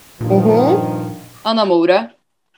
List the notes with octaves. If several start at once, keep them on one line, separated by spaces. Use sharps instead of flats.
G2 A#2 D#3 F3